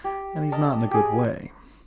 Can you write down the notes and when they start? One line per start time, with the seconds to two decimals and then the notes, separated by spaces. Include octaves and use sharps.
0.04 G4
0.52 A#4 D#5 A5
0.91 G4 G#4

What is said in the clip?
And he's not in a good way.